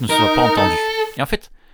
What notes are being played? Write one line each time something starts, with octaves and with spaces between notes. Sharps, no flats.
D#4 A#4
A4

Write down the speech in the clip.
ne se soient pas entendus. Et en fait,